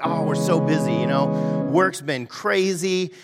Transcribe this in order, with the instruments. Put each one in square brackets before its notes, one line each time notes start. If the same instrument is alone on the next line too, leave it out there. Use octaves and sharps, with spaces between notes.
[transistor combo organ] C#3 E3 G#3 B3 C#4